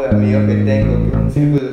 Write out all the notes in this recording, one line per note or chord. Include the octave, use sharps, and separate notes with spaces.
G#2
A1
A1
D3